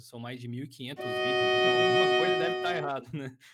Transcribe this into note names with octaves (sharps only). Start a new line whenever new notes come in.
F#4 D#5